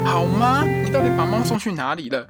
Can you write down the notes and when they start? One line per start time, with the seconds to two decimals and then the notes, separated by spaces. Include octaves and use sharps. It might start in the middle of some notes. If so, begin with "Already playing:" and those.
Already playing: F2 C3 A4
0.23 F2
0.61 C3 G4
1.00 C3 F4
1.39 E3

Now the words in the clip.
好吗？你到底把猫送去哪里了？